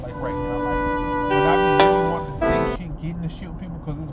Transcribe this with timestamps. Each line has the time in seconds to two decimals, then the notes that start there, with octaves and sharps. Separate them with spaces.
0.11 D4 B4
1.31 G4
1.80 G3
2.42 C3 A3 B3 E4